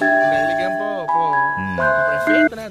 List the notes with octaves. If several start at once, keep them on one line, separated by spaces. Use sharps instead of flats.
D4 G4 E5 G5 G#6 A6
G#5 B5
G#6
C5 E5 C6 F#6 G6
D#4 E5 F#6 G6 C7